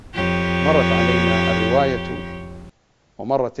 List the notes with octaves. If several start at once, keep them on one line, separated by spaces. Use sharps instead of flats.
F2 G4 C#5